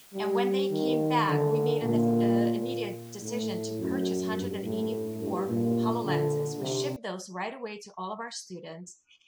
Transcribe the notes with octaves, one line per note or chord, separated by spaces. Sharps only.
G3
D#3
D3
A#2
A2
F#2
G2
A2
G2
A#2
D3
C3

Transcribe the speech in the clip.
And when they came back, we made an uh, immediate decision to purchase 184 HoloLenses. We shipped those right away to all of our students.